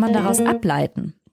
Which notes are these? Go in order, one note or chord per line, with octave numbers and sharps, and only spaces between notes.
A#3
F3
A#3
A#3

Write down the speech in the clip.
man daraus ableiten?